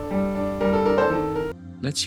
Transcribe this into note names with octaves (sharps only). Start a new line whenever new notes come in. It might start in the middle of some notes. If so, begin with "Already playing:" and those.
Already playing: D4 A4
G3
D4
G3 A#4
A4
D4 A#4
A4 C5
D#3 A4
A#4